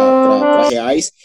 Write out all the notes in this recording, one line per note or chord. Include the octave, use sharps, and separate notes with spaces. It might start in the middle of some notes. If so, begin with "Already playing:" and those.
Already playing: C4
D4